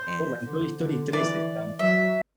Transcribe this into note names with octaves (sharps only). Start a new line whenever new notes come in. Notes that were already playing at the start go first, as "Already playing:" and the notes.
Already playing: C5
D3
D3
E3 D5
F#3 E5